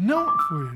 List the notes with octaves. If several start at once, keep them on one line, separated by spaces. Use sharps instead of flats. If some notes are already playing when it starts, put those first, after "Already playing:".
D6
D6
E6